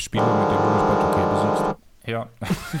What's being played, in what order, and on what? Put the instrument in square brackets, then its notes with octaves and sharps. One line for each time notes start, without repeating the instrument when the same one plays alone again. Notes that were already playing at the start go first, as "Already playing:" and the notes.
[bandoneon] D3 D#3 F3 G3 G#3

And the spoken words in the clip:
Spieler, mit dem du mich bei 2K besiegst. Ja.